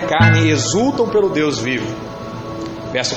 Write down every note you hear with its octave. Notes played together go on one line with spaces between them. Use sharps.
A2 F#6 G#6 C7 E7